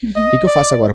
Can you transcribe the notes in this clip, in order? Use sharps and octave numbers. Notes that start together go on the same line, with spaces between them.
D#5
D5